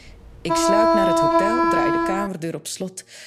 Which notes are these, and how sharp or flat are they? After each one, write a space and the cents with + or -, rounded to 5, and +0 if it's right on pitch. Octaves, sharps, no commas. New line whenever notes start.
E4 +10
E4 +30